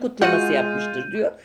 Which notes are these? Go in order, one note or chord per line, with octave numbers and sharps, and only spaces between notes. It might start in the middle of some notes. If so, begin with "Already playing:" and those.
G#3 F4 F#4 F#5 G6 D#7